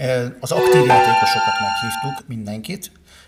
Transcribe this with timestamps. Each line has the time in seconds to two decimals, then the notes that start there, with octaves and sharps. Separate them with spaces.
0.49 F#4 B4 A5
0.90 G5 A5 F6